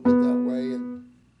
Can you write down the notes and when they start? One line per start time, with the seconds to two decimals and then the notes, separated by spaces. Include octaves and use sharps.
0.05 B3